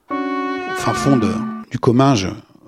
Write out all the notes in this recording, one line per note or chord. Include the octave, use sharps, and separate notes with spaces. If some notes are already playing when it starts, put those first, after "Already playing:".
C#4 D4 F#4 C#6
A3 D6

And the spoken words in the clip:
au fin fond du Comminges,